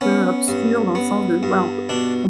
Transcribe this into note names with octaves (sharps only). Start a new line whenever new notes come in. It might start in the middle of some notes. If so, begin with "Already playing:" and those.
B3 C#4
G2
B3
G2
B2 D4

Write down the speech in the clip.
peu obscur dans le sens de voilà, on peut, on